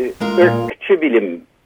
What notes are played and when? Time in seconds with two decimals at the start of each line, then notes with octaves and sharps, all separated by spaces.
0.20 G#3 F4 A#4
0.41 A#2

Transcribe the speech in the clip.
ırkçı bilim